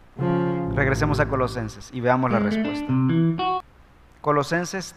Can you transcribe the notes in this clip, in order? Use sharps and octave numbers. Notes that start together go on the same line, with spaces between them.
C#3 F3
A1
G#3
A3
D4
C3
E3
F#4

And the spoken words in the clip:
Regresemos a Colosenses y veamos la respuesta. Colosenses